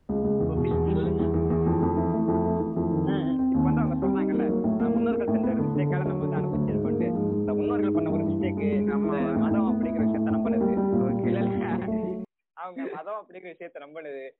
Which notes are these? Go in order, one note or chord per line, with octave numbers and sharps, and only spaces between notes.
C#2
C#2
E2
B2
E2
G3
E2
E2
E2
E2
F2
F2
E3
A3
F2
A3
E3
F2
D#3
C4
C4
C4
D#2
C4
C4
G3
D#4
A#3
F#3
A2
A#3
A#3
A#3
A2
B3
D3
D3
F#3
F#3
D3
F#3
D2
G#2
A#3
F3
G#2
G#2
G#2
D#4
G#2
E3
G2
G2
G2
G#3
G#3
G#3
E3
B3
A2
A2
B3
E4
A2
A2
A2
A#3
G3
G3
A#2
G3
A#2
G3
A#2
F#3
A3
F#3